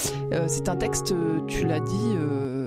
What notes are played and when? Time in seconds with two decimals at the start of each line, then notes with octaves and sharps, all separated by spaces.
0.04 C#3 G#4
0.31 C#3
0.43 A#4
0.57 C#4
0.73 F#4
0.82 C#3 G#4
1.08 G#3
1.21 G#4
1.34 C#4
1.55 G#4
1.60 A#2 F#4
1.86 A#2
1.99 G#4
2.12 C#4